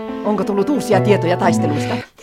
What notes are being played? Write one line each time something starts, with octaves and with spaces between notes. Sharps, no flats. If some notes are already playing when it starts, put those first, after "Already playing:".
Already playing: A3
C4
A3
B3
G3
B3
B2 E5
A4
F#4
A2 B3
F#4
B3